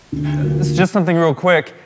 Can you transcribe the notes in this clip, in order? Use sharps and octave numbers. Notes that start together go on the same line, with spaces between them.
D2
D3 F#3 A#3 F4